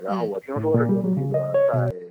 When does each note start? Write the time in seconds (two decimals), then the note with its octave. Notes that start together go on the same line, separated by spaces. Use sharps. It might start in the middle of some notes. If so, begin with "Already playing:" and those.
0.56 A2
0.74 A#2
0.89 G3
1.04 F#3
1.17 C#3
1.34 D#5
1.54 C#5
1.73 B2